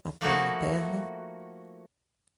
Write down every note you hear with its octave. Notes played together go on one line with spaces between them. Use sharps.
F3 A3 A#3 D#4 E4 F#4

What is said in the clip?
apoio na perna